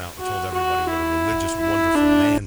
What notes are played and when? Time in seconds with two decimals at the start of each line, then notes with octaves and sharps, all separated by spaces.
0.19 F#4
0.54 F#4
0.89 E4
1.60 E4
1.95 D4